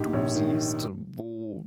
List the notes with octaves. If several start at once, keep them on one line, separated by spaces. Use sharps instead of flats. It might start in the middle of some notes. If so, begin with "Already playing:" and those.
Already playing: A#1 G#2 G4
A#1 C#5
D#3